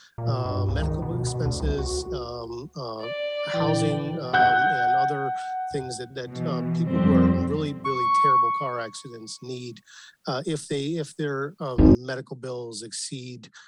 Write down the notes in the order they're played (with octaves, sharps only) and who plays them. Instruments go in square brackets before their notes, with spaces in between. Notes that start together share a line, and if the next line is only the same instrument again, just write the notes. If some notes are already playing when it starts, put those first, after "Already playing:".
[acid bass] A#2
G2
C#2
D#3
B2
B2
D2
C2
F#4
[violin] D5
[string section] A#1 B4 G5 [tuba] E3
[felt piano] F#5 F#6 G6
[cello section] B2 E3
F2 G#2 G3 C4
[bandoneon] C#6
[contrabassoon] G#1 [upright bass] F2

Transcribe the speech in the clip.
uh, medical expenses, um, uh, housing um, and other things that that uh, people who are in really really terrible car accidents need uh, if they if their um, medical bills exceed